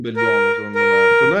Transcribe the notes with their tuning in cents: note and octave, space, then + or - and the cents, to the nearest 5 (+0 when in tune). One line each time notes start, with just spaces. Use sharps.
A#4 +5
A#4 +5